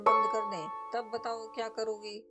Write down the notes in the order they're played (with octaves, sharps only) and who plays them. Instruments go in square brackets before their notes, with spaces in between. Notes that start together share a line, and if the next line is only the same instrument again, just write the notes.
[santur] A5 C#6 E6